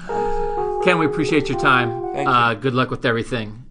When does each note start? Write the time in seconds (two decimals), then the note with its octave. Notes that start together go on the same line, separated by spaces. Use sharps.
0.09 G#4 A#4 G#5
0.57 F#4 G#4
0.81 G#4 A#4
1.05 F#4 G#4
1.29 G4 A4
1.53 F4 G4 G5
2.01 F#5